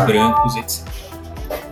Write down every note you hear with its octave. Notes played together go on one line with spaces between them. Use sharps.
D5 A5 D6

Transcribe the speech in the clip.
brancos, etc.